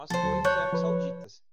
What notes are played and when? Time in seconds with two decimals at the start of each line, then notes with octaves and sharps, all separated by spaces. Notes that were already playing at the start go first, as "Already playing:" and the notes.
0.10 F3 A4 C5
0.23 D2 F#3
0.45 C#5 A5 F#6 G6
0.73 F3 B4